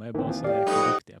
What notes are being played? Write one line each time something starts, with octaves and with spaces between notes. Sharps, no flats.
D#3 E3 C4
D#2 E3 F3
G4 D5 F5
F2 G3 A3 D#4 B4
F#5